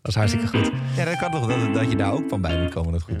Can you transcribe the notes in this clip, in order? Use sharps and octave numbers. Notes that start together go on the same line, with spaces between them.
A3 A#3
A#3 C4 D#4 G4 A#4 B4
C3
G5
C4 C#4 E4 A4
C#4 F4 D#5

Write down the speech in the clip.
was hartstikke goed. Ja, dat kan toch dat, dat je daar ook van bij moet komen dat goed